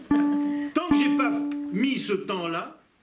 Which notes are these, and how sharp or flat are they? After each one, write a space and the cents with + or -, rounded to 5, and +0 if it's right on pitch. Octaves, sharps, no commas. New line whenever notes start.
D4 -20
D4 -25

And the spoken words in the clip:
Tant que j'ai pas mis ce temps-là,